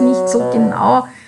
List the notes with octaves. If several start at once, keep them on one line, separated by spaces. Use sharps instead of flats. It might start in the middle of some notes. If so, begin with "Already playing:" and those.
Already playing: F#3
B2
D3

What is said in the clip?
nicht so genau.